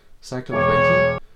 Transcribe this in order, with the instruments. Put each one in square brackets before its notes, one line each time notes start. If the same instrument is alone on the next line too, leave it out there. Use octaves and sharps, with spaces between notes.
[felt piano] E1 D6 [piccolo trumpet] C#5